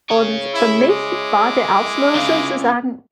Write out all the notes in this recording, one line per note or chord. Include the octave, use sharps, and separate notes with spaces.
G#4 C#5
E4
G#3 E4 D6
C#3 F4